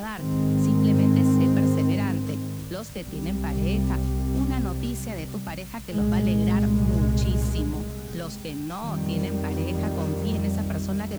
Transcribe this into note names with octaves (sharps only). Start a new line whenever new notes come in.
G#2 D#3 G#3 C4
C2 C3 G3
C2 A#2 G#3
F2 D#3 G3